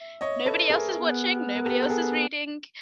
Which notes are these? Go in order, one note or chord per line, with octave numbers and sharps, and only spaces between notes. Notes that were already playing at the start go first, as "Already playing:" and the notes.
Already playing: E5
C#5 D#5
A4 B4
G#4 A#4
B3
A#4
G4 A4
A4
G#4 A#4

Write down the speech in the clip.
nobody else is watching nobody else is reading